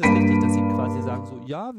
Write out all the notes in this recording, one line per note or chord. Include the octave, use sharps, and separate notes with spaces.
G2 A#3 B5 B6 D7 D#7